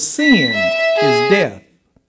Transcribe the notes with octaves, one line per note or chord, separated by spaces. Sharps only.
B6
E5
G#4